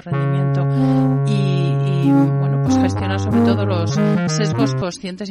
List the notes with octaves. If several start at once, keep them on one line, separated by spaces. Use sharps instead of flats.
C#3
C4
C#4
G2 C4
G#2
G2
G#2 A#3
C#3
D#3 G#3
F3
D#3
A#2
C3 C#4